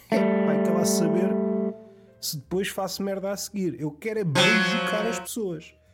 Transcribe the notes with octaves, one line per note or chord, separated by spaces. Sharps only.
G3 A3
F3 F#3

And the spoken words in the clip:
É pai que lá saber se depois faço merda a seguir. Eu quero é beijocar as pessoas.